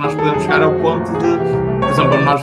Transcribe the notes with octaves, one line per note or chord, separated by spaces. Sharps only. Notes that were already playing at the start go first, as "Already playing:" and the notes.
D#3 G#4
G3 A4
F#2 G#4
F#2 F#4
F3
A3
A#2
A#2
G#4
C3 G4
E3
C2
A3
C3 C#5
E3 C#5
D5